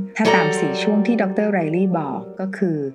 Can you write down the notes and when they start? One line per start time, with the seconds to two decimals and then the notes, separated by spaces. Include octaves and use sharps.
0.25 F#3 G3 A4 D5 A5 A#5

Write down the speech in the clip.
ถ้าตามสี่ช่วงที่ดรไรลี่บอกก็คือ